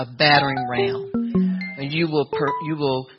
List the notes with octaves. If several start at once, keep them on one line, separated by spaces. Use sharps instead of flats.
G#5
F#5
G4
A#3
F#3
C7
A4
B5